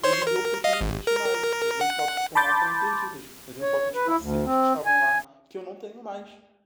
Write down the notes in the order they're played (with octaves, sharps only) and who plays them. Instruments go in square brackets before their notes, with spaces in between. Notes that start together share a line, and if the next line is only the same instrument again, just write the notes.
[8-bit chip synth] C5 C#5 C6
A#4
D#5 F5
G#1
A#4
F#5
[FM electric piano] A5 B5 C6 D6 G6 A6
[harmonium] C#5
B4
E4
D2
C4
G#5